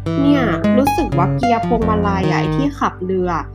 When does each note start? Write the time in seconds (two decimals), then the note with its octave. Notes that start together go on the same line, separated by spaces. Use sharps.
0.06 E3
0.64 G#3
0.87 G#5
1.12 C#3
1.43 F5
1.63 F3
1.82 F2
2.23 D#3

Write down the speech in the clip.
เนี่ยรู้สึกว่าเกียร์พวงมาลัยอะไอที่ขับเรือ